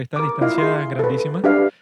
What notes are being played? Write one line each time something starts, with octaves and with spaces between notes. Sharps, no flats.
A#4 D6
E4 F4 D#5 F5
G#4 C6
A4 B4
D4 G4 B4 E5 F5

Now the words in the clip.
estas distancias grandísimas,